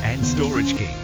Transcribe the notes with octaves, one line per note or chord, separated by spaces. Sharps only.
D#2 C#3 B3
C#4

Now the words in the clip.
and Storage King.